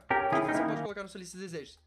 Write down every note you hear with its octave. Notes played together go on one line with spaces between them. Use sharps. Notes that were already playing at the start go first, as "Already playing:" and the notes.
C#4 G4 A#4
D#3 E4 G#4
D#4
A#3 E4